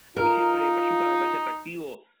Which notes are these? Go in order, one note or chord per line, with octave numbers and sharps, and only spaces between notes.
D#4 F4 A#4